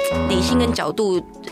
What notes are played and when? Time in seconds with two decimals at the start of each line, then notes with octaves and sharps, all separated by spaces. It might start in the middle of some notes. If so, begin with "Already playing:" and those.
Already playing: C#5
0.11 E2
0.29 E2
0.48 E2